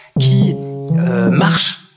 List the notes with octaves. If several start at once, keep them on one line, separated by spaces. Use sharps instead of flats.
C3
C#3
E3
F3
F#3
F3
E3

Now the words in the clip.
qui euh, marchent